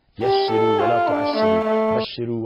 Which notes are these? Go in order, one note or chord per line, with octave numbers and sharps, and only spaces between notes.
G4
A4
F4
D4
A3
A3